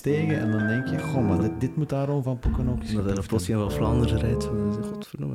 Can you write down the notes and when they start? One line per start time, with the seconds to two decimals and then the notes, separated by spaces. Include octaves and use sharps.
0.08 G#2
0.30 G#6
0.44 E5
0.58 G6
0.72 C4
0.86 D#2
0.99 D7
1.15 E2
2.45 A3 A#3
3.62 D2
4.23 G#3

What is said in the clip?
tegen en dan denk je, goh man, dit, dit moet Aaron van Poeken ook eens Dat er plotseling van Vlaanderen rijdt, zo, dan zeg je, godverdomme,